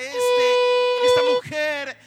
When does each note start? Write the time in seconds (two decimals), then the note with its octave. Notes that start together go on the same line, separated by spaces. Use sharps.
0.15 B4
1.00 B4